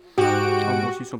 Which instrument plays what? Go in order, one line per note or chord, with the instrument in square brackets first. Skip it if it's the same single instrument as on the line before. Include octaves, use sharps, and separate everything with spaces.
[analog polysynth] G#2 D7 [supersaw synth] F#4 [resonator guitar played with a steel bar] G4